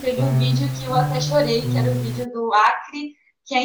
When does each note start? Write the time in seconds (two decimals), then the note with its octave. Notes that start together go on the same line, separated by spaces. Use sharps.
0.16 C3
0.89 D3
1.63 B2